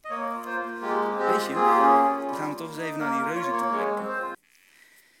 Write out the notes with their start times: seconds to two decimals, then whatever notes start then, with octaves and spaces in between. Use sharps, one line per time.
0.05 D#5
0.10 A#3 C#5
0.34 F4
0.46 C5
0.58 A#3
0.82 G#3 G4
1.07 C4
1.19 G4
1.30 F4
1.55 A#3 G#4
1.66 G4
1.78 C#4 G#4
2.02 F4
2.27 G3
2.51 A#3
2.75 D#4
2.99 A#3 A#4
3.17 A#4
3.23 F4
3.36 C#5
3.48 A#3 C#5
3.72 G#3 C#5
3.96 C4
4.08 C5
4.19 F4